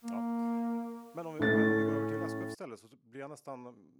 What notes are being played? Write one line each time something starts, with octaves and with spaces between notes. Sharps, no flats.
A#3
A2 A3 C#4 A6